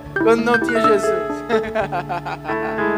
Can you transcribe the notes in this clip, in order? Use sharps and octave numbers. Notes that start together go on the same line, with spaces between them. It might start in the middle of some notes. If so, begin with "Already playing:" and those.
E4 G4 G6
A3
G6
E4 G4
F#6
D4 E6
A4
D4
A4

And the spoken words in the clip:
quando não tinha Jesus.